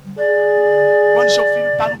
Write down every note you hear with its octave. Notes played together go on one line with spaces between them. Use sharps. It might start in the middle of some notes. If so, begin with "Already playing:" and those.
G#4 D5